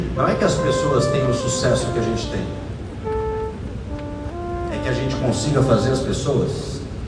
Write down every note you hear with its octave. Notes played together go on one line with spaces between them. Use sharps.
C5
C5
D5
C5
F4
D4
A4
D4
F4
D4
C4